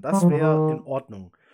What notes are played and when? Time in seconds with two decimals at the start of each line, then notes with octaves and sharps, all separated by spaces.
0.12 G3
0.21 F3
0.30 D3
0.39 D#3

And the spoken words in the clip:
Das wäre in Ordnung.